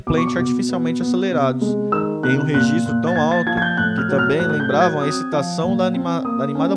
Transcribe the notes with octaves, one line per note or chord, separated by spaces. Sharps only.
B2 D6
C#6
D6
B2
B3
B3
C3
G#3
D#3 E6
C3 F#6
A#2 F#6
A#2
A6
A#2 G#6
A6
F3 G#6
G#6
G6
A2 F#6
F6
F#3
F6
A2 F#6
F#6
G6
F#3
G#6
C4 D#6
F3
A#2
C4
A#3 D#6
C#4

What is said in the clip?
plant artificialmente acelerados, em um registro tão alto que também lembravam a excitação da, anima da animada